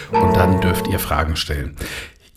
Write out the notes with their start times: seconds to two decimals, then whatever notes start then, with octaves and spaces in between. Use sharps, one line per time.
0.13 A2 F#3 A3 A#4 A5 A#5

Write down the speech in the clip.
und dann dürft ihr Fragen stellen.